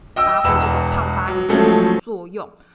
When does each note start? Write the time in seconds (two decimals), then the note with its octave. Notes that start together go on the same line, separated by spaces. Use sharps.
0.16 D#5 G5 D#6 E6
0.44 E1 E2 B4 E7
1.28 F#3
1.49 F3 F#3 G#3 A3 C4 C#4